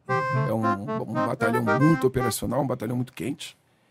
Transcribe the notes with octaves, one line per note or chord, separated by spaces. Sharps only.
G4 C5
A3
C4 F4
A3
C4 D#4
A#3 A#4
A4
D#4 G4 A#4
C5
C4
G4